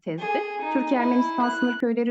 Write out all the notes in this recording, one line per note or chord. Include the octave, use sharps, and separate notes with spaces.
G#4
D#4
E4
F#6